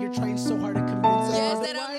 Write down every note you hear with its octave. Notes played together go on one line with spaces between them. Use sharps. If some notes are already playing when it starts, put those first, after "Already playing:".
Already playing: B3
B2
D4
B2
A3 A5
A3